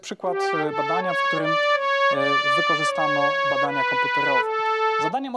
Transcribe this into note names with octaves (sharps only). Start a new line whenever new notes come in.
G4
A4
C#5
D5
C#5
D5
C#5
B4
A4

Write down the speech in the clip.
przykład badania, w którym wykorzystano badania komputerowe. Zadaniem